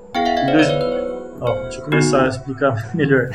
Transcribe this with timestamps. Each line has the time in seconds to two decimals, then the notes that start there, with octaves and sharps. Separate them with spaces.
0.15 B3 E4 G#4 F5 G5
0.25 E5 F#5
0.37 D#5 F5
0.48 C5 D5
0.59 B4 C#5
0.69 B4 C#5
0.81 B4
0.92 C5
1.47 C5
1.92 B3 D#4 F#4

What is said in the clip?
em dois... Ó, deixa eu começar a explicar melhor.